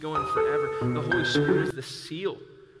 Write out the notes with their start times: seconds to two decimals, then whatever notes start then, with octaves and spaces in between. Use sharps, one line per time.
0.15 D#6
0.37 A4
0.81 B2
1.12 G6
1.35 D3
1.48 F#3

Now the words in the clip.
going forever, the Holy Spirit is the seal.